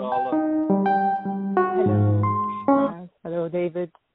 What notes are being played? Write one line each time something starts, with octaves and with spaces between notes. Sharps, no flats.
G5
D#4
G3
G5
G3
F#4
G#2
C6
C#4